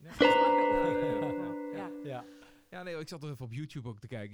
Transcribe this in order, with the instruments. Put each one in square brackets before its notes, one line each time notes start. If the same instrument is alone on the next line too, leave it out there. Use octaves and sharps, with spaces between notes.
[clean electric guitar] D4 B4 C5 A#5